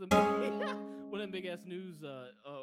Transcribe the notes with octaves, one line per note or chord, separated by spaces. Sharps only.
G#3 C#4